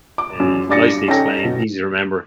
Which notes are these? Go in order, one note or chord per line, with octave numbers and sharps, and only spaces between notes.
D6
F#2
G2 D5 D6 A6 A#6 C#7
C#4 D#4 A4 G5 A#6
B2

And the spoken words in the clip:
uh, nicely explained, easy to remember.